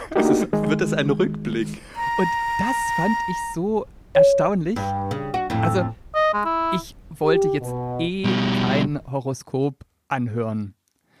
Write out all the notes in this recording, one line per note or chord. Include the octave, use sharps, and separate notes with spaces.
A3 A#3 D4 D#4 F#4 G4
D#3 G#3
A#5
C#5
G2
C#3
F#4
F2 A2
D#5
G#3
E4
G4
B2
B2 G3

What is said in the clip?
Das ist, wird das ein Rückblick. Und das fand ich so erstaunlich. Also, ich wollte jetzt eh kein Horoskop anhören.